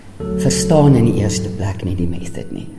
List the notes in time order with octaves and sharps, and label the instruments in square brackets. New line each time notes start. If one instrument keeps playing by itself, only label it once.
[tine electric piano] D2 F#3 A4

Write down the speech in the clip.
verstaan in die eerste plek nie die method nie.